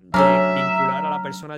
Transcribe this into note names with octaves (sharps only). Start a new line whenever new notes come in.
F#3 A3 C#4 D4 E5 A#5 F6